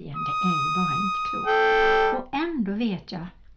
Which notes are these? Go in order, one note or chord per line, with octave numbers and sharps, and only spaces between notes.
D#6
A4 G5
G3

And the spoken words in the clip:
igen, det är ju bara inte klokt. Och ändå vet jag